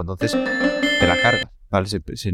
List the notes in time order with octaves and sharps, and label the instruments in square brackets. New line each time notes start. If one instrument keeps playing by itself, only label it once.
[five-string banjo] D4
C4
[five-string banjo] A#3 [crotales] A6
[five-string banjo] C4
D4
[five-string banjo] D4 [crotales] C7 G7
[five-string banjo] C4
[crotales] A6